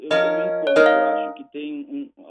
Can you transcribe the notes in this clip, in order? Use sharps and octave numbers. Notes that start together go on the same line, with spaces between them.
F3 C#4 A#4 D#5
C#5
G#3 D#4 A#4 D#5
F5